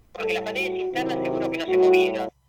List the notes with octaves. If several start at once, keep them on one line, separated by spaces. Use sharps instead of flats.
A2 G3 A4
F#4
C3 D#3 F#3 E4
E4
A2 G3 F#4